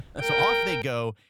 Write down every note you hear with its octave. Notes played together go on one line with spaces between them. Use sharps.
A#4 G5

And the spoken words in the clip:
So off they go,